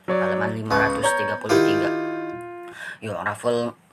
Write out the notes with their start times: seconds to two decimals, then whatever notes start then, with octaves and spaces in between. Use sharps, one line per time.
0.08 F#3 C#5 D5
0.71 C#2 B3 C#6
1.03 C#5 A#5 G6
1.49 D#3 E4 F4 G4